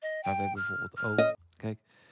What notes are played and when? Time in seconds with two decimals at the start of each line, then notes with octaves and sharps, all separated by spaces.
0.02 D#5
0.23 G5
0.56 F6
0.97 F6
1.18 D#5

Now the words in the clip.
Maar we hebben bijvoorbeeld ook, kijk,